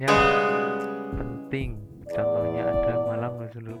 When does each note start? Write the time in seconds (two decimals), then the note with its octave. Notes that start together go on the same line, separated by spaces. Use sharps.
0.08 C#3 G3 G#3 B3
2.09 E2 D5